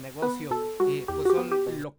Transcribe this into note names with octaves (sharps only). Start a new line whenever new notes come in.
B3 B4
B2 A4
G3 F#4
E2 G4
F#4
G4
B3
G4
B2